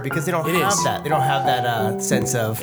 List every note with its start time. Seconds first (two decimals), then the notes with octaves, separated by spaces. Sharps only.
0.10 C#3 F6
0.44 F2 C#6
0.55 D6
0.66 C#6
0.78 F2 B5
1.11 F3 G5
1.45 C3 F#5
1.79 G3
2.12 C2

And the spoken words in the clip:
because they don't It have is. that. They don't have that uh, sense of